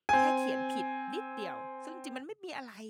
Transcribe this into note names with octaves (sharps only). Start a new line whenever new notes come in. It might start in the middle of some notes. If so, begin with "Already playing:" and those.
C4 G#5